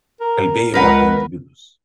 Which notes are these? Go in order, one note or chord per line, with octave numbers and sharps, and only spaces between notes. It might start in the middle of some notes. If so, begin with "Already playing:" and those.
A#4
C#2 A#4 B4 F#5